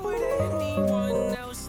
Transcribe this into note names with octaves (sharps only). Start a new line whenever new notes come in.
G#4
A#4
C5
C#5
G2 D#5
G3 C#5
A#4
G3 C5